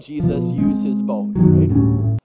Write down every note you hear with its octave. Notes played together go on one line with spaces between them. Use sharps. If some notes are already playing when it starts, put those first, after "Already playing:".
B2 F3
G#3 C4
F#2 B2 D#3 F#3
D2 A2 G3 C#4
A2